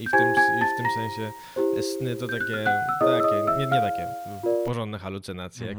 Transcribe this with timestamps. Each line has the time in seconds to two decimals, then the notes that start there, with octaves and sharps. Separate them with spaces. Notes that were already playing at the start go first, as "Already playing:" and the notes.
0.06 G6
0.13 E4 G4 C5 G#5 G#6
0.37 G#5 G#6
0.61 A5 A6
0.85 A#5 A#6
1.56 E4 G4 C5
2.29 G6
2.41 F#6
2.54 F6
2.66 F#5 F#6
2.89 E6
3.01 E4 G#4 C#5 D#5 D#6
3.20 E6
3.24 D#5 D#6
3.47 E5 E6
3.71 F5 F6
4.43 F4 A#4 D5